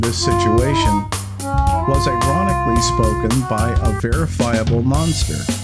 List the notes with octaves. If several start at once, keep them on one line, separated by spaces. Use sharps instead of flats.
F4
D#4
E4
D#4
C#4
E4
F4
F#4
G4